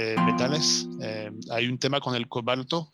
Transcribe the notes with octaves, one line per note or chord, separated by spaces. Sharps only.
F3 B3 G5 C6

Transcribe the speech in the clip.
metales. hay un tema con el cobalto.